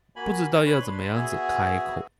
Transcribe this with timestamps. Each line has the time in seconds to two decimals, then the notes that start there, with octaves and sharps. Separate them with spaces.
0.16 A#3 F#4 G#5 B5
0.51 A#4 G#5
0.66 B4 C#5 B5
0.81 D4 B5 C6
1.14 B3 F#4 G#4 E5 G#5